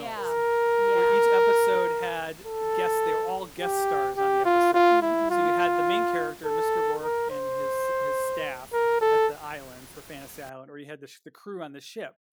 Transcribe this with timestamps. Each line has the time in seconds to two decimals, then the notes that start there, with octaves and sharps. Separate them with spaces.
0.19 A#4
2.46 A4
3.60 G4
4.17 G4
4.45 F4
4.74 F4
5.02 E4
5.31 F4
6.45 A4
7.02 A#4
7.30 C5
8.73 A#4
9.01 A4